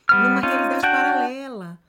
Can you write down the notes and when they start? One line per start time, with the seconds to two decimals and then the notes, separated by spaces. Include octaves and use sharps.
0.09 G3 B3 F6
0.43 C#4 D#4 F4
0.83 D4 F#4 F#5 G5